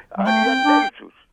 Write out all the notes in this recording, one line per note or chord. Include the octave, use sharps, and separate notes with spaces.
G3
A3 G5
C4
D4